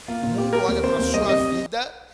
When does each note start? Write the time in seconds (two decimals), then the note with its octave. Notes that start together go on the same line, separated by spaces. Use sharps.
0.08 A#3 F4
0.23 A#2
0.38 G4
0.53 G4 A#4
0.68 D#2
0.83 C4 C5
0.99 D#2
1.14 C2 D#5
1.29 C3 D#5